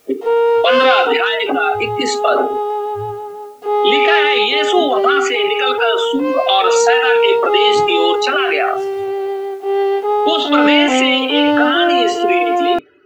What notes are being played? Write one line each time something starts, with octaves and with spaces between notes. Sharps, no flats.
A#4
C5
A#4
G#4
G#4
G#4
G4
G#4
A#4
C5
A#4
A#4
G#4
G#4
G4
G4
G4
G#4
D4
C4
D4
F4
F4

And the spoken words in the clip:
पंद्रह अध्याय का इक्कीस पद। लिखा है, यीशु वहाँ से निकलकर सूर और सैना के प्रदेश की ओर चला गया। उस प्रदेश से एक कनानी स्त्री निकली